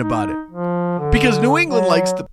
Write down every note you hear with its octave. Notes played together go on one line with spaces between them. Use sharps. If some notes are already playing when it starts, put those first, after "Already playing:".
D#4
F3
D3
F#3